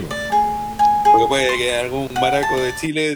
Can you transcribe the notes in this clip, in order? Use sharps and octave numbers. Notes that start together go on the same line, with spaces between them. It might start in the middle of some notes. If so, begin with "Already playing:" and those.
D5
G#4
G#5
G#4
C6
F#5
A5
D5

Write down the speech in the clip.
po, porque puede que algún maraco de Chile